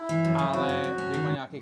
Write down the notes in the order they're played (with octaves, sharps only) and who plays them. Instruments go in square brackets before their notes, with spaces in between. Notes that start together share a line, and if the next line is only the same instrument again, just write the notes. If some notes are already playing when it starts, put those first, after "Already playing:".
Already playing: [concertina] E4
[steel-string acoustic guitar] E3
F#2
F#2
[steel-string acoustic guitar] C4 [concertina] F#4
[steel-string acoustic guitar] F#2
F#2
C#4
D#3